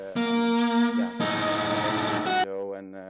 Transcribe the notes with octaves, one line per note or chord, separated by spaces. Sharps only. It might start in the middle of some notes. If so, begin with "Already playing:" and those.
A#3
A2 D#4
F#4